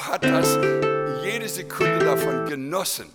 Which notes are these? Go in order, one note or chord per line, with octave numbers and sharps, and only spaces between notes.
D3 A3 C4 E4 C5
A4
G4
A4
E3 A3 E4 A4
G4
A4